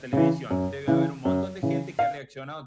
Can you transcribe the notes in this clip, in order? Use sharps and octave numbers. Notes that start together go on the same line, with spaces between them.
C#3 E3
F#2
C#3 E3
F#2
C#3 E3
F5